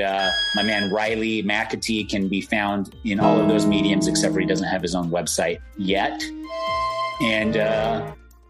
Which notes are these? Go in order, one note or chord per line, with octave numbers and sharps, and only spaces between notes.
G#6
E3 G#3 D#4 B4 E5
D#4
E5 C6
D#3 G#3 D5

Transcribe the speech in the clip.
uh, my man Riley McAtee can be found in all of those mediums, except for he doesn't have his own website yet. And uh,